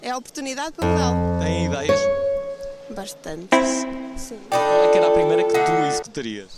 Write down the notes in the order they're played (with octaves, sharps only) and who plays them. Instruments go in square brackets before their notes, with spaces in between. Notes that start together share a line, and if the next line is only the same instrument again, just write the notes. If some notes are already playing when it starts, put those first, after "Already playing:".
[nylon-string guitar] F2
C#5
[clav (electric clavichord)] C4 E4
[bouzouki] D4 D#4 D5 [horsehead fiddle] F4 A4 [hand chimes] G5 B5
[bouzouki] D3 A3 D#4 [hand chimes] F#5